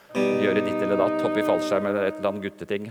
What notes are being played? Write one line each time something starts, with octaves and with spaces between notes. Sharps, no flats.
B2 G3 D#4